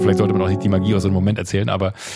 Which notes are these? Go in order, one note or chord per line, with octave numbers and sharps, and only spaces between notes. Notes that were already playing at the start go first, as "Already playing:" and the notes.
Already playing: F#3 C4 F#4
C#3 F#3 A3 C#4
C#3